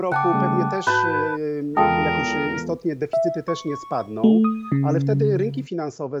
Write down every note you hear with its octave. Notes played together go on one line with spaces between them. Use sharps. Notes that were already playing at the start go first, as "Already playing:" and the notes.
C#3 F#5 G5 A5 D6
C#3 G3 A3
G#2 F#4 B4 A5 G6
E2 G#3 F4 A4 A#4 G5 A5 D#6
E5
C#6
A3
D#6
C#3